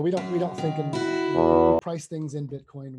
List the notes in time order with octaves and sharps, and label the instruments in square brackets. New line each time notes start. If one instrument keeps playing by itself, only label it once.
[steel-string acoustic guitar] F#2
D#3
E4 F#4
[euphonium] E2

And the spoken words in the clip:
We don't we don't think in you know we, we price things in Bitcoin.